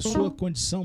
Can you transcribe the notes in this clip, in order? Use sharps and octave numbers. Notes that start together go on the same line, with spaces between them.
A3 A#3 C#4 D#4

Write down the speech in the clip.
sua condição